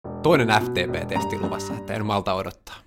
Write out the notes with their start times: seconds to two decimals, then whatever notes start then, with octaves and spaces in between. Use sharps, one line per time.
0.04 E1
0.33 B2
0.61 B2
0.88 E1
1.16 G2 A#5
1.44 G2
1.71 G2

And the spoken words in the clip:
toinen FTP-testi luvassa, että en malta odottaa.